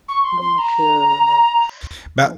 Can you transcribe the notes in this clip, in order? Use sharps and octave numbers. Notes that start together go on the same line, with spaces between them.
C#6
C6
C6
A#5